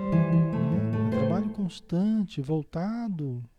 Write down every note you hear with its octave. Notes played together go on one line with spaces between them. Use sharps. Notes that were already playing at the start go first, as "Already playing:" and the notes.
Already playing: G3 C5
E3
E3
A3
A2
A3
A2 C5